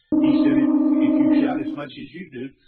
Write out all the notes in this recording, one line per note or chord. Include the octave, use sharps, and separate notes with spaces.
C4 D4 D#4